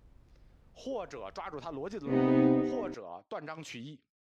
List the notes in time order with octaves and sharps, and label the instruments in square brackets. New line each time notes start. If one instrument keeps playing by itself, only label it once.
[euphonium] C3 [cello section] B3 D#4